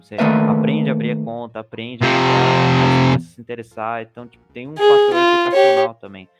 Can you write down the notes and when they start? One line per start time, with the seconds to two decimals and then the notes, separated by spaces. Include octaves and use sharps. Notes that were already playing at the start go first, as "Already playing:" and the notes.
0.18 D#3 A3 A#3 B4 E5
2.01 F2 C3
4.79 G#4
5.14 F4
5.53 G4 C#5